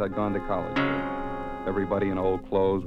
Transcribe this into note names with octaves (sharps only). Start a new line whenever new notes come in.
G#4
C#3 F#3 G#3 C#4